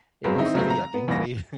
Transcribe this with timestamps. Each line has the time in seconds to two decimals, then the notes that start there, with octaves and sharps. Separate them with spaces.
0.24 G2 F#3 G#3 B3 C4
0.38 C4 D#4 E4
0.54 C#3 F#3 A3 B3 C4
0.70 A#5
0.94 B3
1.07 E1 A1 G2 A#2 A#6